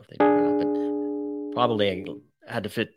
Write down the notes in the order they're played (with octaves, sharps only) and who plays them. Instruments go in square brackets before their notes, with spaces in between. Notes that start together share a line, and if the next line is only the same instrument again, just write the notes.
[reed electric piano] D4 G#4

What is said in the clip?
if they did or not, but probably had to fit